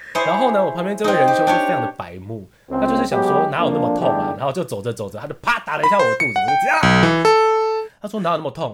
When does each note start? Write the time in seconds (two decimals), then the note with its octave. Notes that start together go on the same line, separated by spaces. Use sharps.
0.15 E4 G#4 C5 C#5
1.04 C4 D#4
1.28 G4
1.47 D4 G4 C#5
2.70 C#2 C4
3.11 F#3 G#3 B3 G4
3.58 F2 F3 A#3 D4
4.00 E2 D3 G3 A3 D#4 G4
5.83 B5
5.99 C5
6.20 C#7
6.36 F#5
6.48 G5
6.83 B1
7.03 E3
7.25 A4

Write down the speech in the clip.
然后呢，我旁边这位仁兄就非常的白目，他就是想说哪有那么痛啊，然后就走着走着，他就啪打了一下我的肚子，我就这样。他说哪有那么痛？